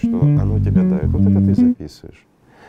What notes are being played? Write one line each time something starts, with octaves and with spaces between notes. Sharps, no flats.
A#3
D3
G1
F#3
E1
G2
B3